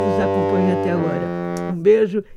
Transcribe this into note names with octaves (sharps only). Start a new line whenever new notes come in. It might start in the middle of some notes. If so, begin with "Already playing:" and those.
Already playing: G2
F2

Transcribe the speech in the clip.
nos acompanha até agora. Um beijo